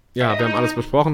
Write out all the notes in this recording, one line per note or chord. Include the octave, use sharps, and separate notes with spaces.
E5
D#5
D#4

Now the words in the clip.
Ja, wir haben alles besprochen.